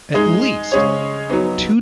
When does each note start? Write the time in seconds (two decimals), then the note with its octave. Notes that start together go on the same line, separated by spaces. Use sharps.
0.14 G#3 D#4 G#4 D#5
0.72 C#3 G#3 C#4 G#4 C#5
1.30 F#3 B3 D#4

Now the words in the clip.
at least two